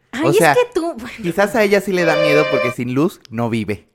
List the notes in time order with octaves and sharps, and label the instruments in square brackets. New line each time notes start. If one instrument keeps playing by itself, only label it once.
[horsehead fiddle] C5 D#5 [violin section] D5